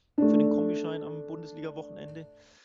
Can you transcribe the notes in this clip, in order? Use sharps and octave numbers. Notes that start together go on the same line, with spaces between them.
A3 D4